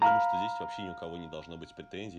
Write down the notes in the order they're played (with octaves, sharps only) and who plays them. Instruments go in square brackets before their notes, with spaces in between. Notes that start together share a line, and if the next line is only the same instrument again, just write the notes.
[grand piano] F5 F6 [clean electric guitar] A#5 B5